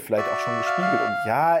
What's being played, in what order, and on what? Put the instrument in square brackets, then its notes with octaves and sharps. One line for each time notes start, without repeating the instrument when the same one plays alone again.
[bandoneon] F#4 D5 E5
[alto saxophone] F5
F5